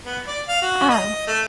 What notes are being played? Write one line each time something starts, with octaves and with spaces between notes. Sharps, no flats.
B3
D5
F5
F#4
D#5
A3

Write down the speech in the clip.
Uh,